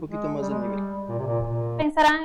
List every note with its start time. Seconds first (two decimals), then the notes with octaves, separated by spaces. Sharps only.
0.07 G#3
0.42 G3
0.50 G#3
0.59 G3
1.09 A#2
1.19 C3
1.27 A#2
1.43 A#2